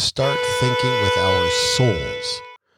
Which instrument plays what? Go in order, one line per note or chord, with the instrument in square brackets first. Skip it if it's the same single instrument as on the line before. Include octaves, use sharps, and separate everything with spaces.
[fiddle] A4 B4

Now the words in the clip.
start thinking with our souls,